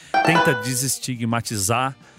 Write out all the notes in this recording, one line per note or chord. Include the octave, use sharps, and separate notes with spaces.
G5
A5
B4